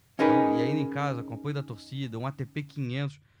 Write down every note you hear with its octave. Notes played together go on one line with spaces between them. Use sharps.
C#4 D#4 G#4 A#4 B4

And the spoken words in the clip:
Então, e ainda em casa, com apoio da torcida, um ATP 500,